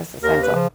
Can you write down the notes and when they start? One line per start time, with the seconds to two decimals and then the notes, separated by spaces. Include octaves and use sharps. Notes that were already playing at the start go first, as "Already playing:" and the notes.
0.22 D#2 A#4
0.42 B4
0.51 C#3 F3